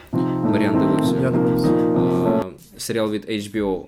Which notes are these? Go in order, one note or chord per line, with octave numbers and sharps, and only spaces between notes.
C3 F3 C4 D#4
A2 A3 D#4
D#3 A3 C4 D#4
C3 F3 A#3
C3 F3 A#3 D#4
A#2 F3 A#3 D#4
C3 F3 A#3
A#2 A3 C#4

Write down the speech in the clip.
Маріан дивився. його. Я дивився. Е, серіал від HBO.